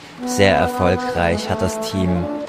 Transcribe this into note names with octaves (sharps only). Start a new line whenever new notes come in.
B3
B3
A3
G#3
A3
C#4
F4
D4